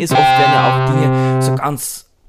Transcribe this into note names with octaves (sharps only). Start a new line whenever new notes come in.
C3 G5